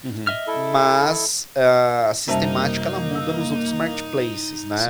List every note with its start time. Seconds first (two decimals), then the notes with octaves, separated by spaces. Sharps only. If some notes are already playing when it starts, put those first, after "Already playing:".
0.27 D#5 E5 F6
0.47 E4 A4
2.28 F#2 C3 G3 A#3 C#4 D#4 E5 A5
3.15 E6